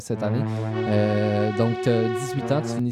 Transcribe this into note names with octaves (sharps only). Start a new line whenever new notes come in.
A2
F#4
A#2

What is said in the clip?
cette année. Euh, donc, tu as 18 ans, tu finis